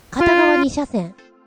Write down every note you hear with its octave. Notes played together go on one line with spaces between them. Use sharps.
F4